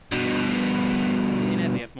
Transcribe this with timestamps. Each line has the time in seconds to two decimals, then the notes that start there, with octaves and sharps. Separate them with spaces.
0.12 G2 B2